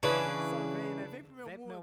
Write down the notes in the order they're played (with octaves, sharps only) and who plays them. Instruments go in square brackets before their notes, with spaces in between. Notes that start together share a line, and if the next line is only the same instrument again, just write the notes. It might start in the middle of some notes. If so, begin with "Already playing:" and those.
[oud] C#3 E3 [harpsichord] D4 B4